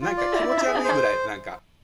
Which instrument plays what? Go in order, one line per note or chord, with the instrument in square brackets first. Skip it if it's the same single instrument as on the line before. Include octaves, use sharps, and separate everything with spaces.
[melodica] F4
D5
E4
E5
G#4
C5